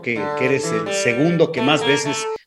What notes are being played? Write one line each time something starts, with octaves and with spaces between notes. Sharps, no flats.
D3
E3
G3
A3
A#3
A3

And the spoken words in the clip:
Que, eres el segundo que más veces